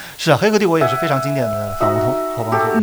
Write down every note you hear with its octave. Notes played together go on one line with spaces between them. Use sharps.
E5 F#5 G#5
D#4 F#4 E5
F#4 G4 A4